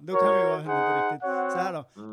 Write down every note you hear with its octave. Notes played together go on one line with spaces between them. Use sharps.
F#4 A#4 C#5
D#4 G#4 C5 F#5
C4 F#4 C#5 F#5